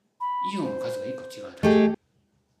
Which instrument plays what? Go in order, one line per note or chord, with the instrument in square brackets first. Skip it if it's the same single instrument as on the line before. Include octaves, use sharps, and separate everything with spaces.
[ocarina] B5
C5
[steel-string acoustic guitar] A3 G4 G#4 [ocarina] D#5